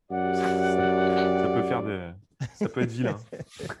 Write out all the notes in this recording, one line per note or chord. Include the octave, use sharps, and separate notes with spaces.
F#2 G4 D5 F#5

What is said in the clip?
ça, peut faire de, ça peut être vilain.